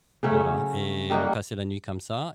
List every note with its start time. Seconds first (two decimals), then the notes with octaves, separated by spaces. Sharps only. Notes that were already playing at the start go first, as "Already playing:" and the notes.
0.23 C#3 F#3 A3 C#4
1.10 G3 A#3 D#4 F#4